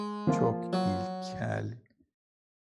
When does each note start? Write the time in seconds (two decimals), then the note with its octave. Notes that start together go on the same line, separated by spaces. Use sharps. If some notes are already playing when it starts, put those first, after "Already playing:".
Already playing: G#3
0.27 F3 A#3 F4
0.73 F#3